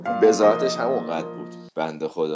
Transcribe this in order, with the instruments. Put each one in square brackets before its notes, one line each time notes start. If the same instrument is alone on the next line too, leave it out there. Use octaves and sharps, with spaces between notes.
[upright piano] A#2 F5
F5
F3 A#3 D#5
D#5
A#2
F3 A#3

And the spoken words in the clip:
بذاتش همون قد بود بنده خدا.